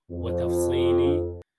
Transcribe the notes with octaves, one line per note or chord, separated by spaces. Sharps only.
F2